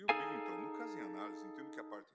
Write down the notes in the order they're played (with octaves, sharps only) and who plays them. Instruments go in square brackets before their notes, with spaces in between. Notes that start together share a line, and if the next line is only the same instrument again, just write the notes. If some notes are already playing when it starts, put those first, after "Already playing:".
[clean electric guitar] D#4 G#4 A4 F5 G#5